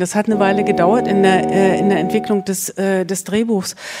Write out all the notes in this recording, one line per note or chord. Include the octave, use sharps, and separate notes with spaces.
D#2 F#5